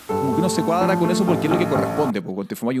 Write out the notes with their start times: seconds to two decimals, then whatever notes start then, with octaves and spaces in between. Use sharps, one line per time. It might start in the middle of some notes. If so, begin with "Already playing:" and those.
0.09 G2 A4
0.33 A3
0.57 A3
0.81 F3
1.04 A3
1.28 A1
1.51 A1
1.75 A1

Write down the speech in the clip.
como que uno se cuadra con eso porque es lo que corresponde, porque te fumáis